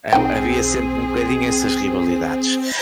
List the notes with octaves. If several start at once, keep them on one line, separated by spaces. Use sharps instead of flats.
B1 E2 C4 D#4 G#4 G5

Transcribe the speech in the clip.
É, Havia sempre um bocadinho essas rivalidades,